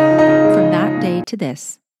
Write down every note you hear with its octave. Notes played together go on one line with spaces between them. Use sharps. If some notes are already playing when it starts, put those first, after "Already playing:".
Already playing: C#3 D#4 D#5
F3
D#4 D#5
C#3
G#3
C#3
F3
A#2